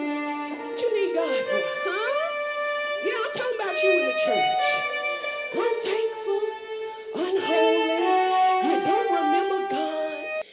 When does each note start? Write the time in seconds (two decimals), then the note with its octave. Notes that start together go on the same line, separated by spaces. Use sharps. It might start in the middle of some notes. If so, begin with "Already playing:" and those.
Already playing: D4
0.57 A#4
1.19 C5
1.50 D5
1.81 D5
3.68 D#5
4.30 F#5
4.62 D5
4.92 D5
5.23 D5
5.54 A#4
5.85 A4
7.41 A4
8.03 F#4
8.65 G4
9.89 D#5